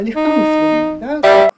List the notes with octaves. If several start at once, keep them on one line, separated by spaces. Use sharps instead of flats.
D#4
G3 E5